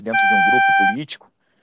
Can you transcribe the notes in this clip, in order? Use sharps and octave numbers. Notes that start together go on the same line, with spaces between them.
G5